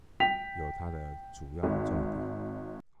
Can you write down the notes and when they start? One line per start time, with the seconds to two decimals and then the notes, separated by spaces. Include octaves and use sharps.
0.20 G5 B6 F7
1.63 G#1